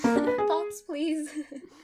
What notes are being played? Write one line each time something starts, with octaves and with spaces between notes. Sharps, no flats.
A#3
D4
B4
G#4